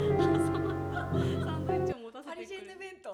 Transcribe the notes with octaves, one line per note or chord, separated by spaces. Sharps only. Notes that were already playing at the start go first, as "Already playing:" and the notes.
Already playing: F#1 F#2 D3 G#4 A#4
G4
F4
E4
F#1 F2 C3 F3
F#4